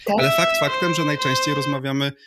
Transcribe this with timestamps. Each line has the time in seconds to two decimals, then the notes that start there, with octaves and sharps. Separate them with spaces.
0.20 E5
0.70 C5
1.20 C5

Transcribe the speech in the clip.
Tak? Ale fakt faktem, że najczęściej rozmawiamy